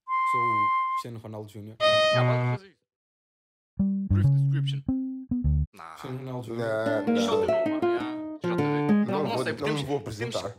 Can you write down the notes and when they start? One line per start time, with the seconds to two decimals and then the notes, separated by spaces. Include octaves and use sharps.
0.08 C6
1.82 D#5
2.13 B2
3.79 G3
4.10 G2
4.24 C#3
4.88 C4
5.31 B3
5.44 D2
6.86 D4
7.07 A#3
7.32 A4
7.48 E5
7.66 D#4
7.82 F4
8.00 D#4
8.44 F3
8.58 D3
8.89 G#3
9.08 G3
9.32 D#4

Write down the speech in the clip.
sou o Cristiano Ronaldo Jr. Já, basta fazer isso. Brief description. Nah. Cristiano Ronaldo Jr. Não, Diz só o teu não. nome, ah, já. JV. Não, vou, sei, não temos- me vou temos- apresentar.